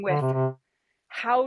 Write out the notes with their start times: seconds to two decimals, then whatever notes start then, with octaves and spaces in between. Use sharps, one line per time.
0.09 D3
0.22 C3
0.33 C3